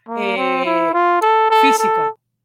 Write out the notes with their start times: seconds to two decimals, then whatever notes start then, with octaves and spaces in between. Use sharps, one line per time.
0.08 A#3
0.37 C4
0.65 E4
0.93 F4
1.22 A4
1.50 A4
1.78 A4